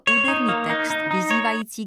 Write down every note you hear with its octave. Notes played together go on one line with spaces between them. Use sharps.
C#5
D#4
A#3
D#4
D#4
D#4
C#5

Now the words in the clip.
úderný text vyzývající